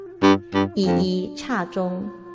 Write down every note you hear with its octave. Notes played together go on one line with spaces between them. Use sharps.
G2
G2
F2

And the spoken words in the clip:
一一刹中。